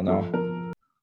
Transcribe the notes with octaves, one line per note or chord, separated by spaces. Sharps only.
F3 A4
F3 A#4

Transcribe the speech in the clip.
No